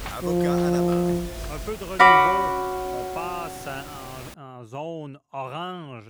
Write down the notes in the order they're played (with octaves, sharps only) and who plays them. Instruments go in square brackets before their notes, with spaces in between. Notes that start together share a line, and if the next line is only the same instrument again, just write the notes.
[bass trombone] F3
[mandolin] C#4 F#4 B5 D6